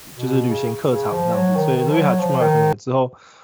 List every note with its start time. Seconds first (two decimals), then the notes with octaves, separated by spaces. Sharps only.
0.16 B2
0.48 C#3
0.91 C#3
1.12 F3
1.33 F#3
1.55 D#3
1.76 D#3
1.89 F3
1.97 F#3
2.19 F3
2.40 D#3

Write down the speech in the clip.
就是旅行客场这样子，所以 Louis Hachimura 可能也之后